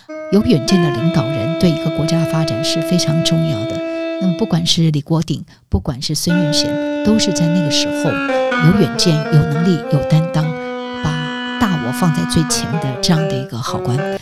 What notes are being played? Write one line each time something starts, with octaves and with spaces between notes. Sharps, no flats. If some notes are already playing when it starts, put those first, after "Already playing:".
D#4
E4
F4
E4
D4
C#4
C4
B3
A#3
A3
A#3
A#3
C4
C4
B3
A#3
G#3
G3
G3
F#3
G3